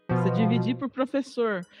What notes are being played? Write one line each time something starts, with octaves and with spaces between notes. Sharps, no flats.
B2 F3